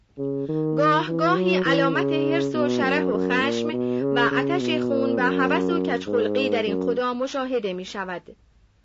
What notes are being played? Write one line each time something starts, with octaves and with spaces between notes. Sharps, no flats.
C#3
D#3
E3
F#3
E3
C#3
B2
F#2
F#2
A#2
B2
C#3
C#3
B2
A#2
F#2
G#2
F#2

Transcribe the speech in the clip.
گاه گاهی علامت حرس و شرح و خشم و آتش خون و هوس و کچخلقی در این خدا مشاهده می شود